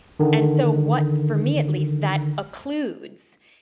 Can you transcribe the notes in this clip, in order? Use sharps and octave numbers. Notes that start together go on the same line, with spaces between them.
D3 D#3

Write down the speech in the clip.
And so, what for me at least that occludes